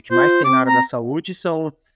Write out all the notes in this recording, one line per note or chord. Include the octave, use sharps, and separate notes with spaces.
F4 C5
C4 D6
A#5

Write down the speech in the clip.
O que mais tem na área da saúde são